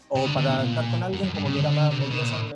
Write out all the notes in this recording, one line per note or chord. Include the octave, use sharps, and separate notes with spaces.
C#3
D3
D3
B2
A#2
F#2
F#2
G2
C#3
D3
C3
C#3
B2
A#2
A2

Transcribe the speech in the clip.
O para estar con alguien, como que era más metida esa,